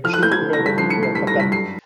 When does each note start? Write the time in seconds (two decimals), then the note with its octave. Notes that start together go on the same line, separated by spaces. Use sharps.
0.04 F3 F6
0.14 F#6
0.23 A3 G6
0.32 G#6
0.41 D3
0.53 A#6
0.60 G2
0.66 B6
0.78 F3 C7
0.90 C#7
0.97 A3
1.03 C7
1.15 G2 B6
1.27 A#6
1.34 G2
1.40 B6
1.52 F#2 C7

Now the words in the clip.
geschüttelt, mehr oder weniger, und hat dann